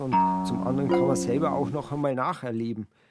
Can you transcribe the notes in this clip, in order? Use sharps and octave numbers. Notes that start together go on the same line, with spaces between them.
F#2 A#5
F4 C5 F#5